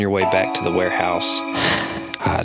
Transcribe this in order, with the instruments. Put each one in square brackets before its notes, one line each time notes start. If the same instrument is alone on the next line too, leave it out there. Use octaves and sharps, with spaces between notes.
[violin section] C#4 D#6 D7 [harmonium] E4 [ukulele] E5 F#5 [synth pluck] A5